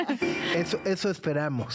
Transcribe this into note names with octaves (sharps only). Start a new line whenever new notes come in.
G1 D#2 D#3 F4 D7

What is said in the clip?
Eso, eso esperamos.